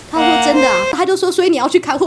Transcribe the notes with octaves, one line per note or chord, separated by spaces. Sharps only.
A#3 F#5
C5